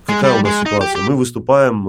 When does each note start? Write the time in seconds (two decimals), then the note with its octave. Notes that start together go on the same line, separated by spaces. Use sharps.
0.09 G#3
0.24 G3
0.45 G#3
0.66 D#4
0.81 G4
0.95 G4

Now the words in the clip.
какая у нас ситуация? Мы выступаем